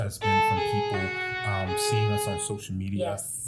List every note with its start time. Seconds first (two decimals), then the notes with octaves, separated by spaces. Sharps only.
0.21 A4
0.58 G#4
0.94 F#4
1.67 G#4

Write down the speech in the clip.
has been from people um, seeing us on social media Yes.